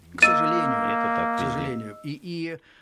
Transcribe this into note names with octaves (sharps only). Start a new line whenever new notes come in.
A#3 D#5 E6 A6 D#7